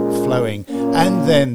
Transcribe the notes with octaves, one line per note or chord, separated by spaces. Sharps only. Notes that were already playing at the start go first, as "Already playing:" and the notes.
Already playing: A#2 G#3 C#4
A#2 A#3 C#4